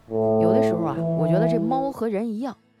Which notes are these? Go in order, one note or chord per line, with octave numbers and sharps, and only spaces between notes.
A2
E3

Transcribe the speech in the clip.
有的时候啊，我觉得这猫和人一样，